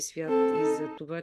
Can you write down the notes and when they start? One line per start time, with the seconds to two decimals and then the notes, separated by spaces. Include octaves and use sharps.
0.25 C4 A4
0.62 D#4